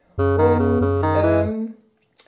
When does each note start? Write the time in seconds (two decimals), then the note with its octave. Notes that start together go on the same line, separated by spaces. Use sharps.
0.18 F#2 C#3
0.39 D#3
0.60 C#3
0.81 F#2 C#3
1.03 D#3
1.23 E3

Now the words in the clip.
und ähm,